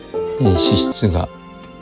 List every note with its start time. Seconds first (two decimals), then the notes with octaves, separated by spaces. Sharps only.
0.14 A4
0.45 G4
0.55 E4
0.66 C4